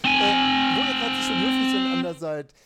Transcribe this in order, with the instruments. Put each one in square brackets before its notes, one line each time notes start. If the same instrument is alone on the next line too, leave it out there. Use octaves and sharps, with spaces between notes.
[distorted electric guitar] C4 G#5